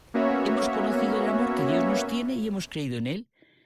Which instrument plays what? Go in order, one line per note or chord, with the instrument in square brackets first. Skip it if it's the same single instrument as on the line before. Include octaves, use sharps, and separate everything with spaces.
[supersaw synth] A#3 B3 C#4 F#4 C#5 E5